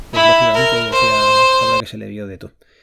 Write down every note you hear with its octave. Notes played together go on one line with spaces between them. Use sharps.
E4
A#4
C5